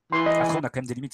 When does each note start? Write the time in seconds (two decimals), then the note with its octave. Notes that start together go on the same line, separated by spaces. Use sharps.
0.12 E3 C6
0.26 D#5
0.40 G#5